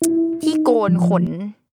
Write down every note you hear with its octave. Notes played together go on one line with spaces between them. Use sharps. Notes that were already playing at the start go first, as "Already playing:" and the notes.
E4
D#4
F3